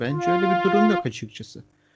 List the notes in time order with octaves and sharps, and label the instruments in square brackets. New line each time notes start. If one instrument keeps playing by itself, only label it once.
[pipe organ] F4